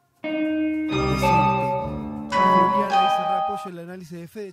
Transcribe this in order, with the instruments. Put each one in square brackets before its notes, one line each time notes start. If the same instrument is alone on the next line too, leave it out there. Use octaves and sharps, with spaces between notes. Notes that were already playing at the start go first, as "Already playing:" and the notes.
[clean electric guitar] D#4
[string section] C2 G3 D#6
[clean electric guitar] C#5 A5
[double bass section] D2
[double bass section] C3 F#3 G#3 [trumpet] C#5 [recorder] B5
[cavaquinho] D#5 G5 G#5